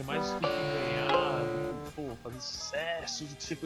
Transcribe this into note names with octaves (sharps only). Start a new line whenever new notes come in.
G3 B3
D3 F4 C#5 D5
G#4 C5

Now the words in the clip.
É mais do que ganhar, do que, pô, fazer sucesso, do que ser.